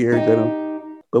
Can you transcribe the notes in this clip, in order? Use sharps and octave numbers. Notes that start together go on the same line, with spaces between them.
D#4 G4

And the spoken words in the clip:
years, I don't. But